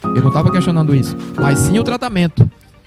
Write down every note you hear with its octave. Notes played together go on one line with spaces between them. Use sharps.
F3 G#3 C4 D#6
C#6
C#3 F#3 C4 D#6
F3 A#3 C#4
D#3 F#3 A#3 C#4 F6